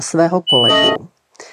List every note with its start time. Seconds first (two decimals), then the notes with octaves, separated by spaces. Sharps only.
0.48 F#7
0.69 A3 C#4 D#5